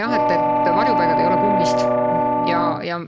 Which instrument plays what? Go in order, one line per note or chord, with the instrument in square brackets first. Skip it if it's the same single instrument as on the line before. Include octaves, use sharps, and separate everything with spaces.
[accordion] B2 D4